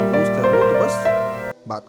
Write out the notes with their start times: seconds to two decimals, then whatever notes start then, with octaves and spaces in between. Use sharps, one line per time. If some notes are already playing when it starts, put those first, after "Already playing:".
Already playing: A#2 G3 E5
0.13 D5
0.44 C5
0.53 A#4
0.61 C5
0.74 D5
1.05 E5